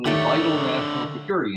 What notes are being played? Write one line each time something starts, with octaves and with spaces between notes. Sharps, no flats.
D3 D#3 A3 G4 C#5